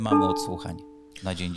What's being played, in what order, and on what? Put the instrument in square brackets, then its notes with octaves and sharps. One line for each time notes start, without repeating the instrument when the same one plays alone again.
[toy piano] D4 A4 A5